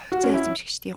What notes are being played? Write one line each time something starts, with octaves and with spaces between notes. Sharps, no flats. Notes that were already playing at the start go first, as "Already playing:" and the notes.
F#4
C#4
E4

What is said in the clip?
хувьцаа эзэмшигчдийн